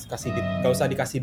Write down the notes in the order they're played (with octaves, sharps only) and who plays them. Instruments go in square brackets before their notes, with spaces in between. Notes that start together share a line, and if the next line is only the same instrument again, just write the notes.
[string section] G1 F#2 D#5 E5
C#3